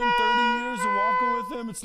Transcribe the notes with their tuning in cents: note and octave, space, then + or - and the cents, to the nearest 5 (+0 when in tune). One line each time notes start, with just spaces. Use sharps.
B4 -40
B4 +35